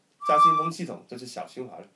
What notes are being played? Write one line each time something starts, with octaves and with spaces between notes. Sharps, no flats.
D6